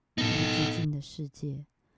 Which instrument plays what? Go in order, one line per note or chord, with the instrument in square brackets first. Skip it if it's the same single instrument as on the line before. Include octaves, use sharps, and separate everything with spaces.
[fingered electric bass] A2 B3 [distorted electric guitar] D#4 A4